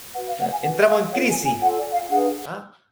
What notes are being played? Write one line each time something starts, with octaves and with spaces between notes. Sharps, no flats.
F#4 B4 F#5
F5
F#5
G#5
F#4 B4 F#5
F5
F4 A4 C#5 F#5
G#5
G#5
F4 A4 C#5 F#5
D5
F5
D4 G#4 B4 F#5